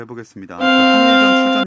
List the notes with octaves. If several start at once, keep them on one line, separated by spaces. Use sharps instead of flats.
C4 F5